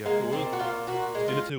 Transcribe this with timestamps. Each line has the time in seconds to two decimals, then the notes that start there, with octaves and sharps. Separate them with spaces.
0.05 G#3 A#3
0.32 A#2 C4
0.53 F#4
0.59 A#2 F4
0.87 A#2 F#4
1.15 G#3
1.28 F4